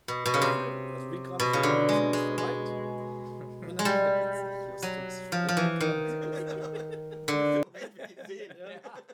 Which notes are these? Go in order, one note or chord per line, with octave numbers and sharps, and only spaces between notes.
B2
B2
C#3
C3
B2
C#3
D3
G#3
G#3
G#3
G#3
G3
F#3
F3
F3
E3
D#3
D3